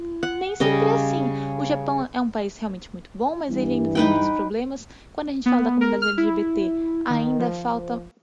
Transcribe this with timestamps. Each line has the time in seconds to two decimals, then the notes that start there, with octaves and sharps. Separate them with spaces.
0.23 F#5
0.60 C#3 G3 D#5
3.50 G2 E3
3.95 D#4 B4 G5
5.46 B3
5.81 A#4
6.02 F6
6.18 E4
7.10 D#3
7.39 F3